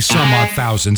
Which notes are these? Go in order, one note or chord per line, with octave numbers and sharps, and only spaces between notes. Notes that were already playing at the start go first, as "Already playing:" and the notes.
A#2
D3
G#3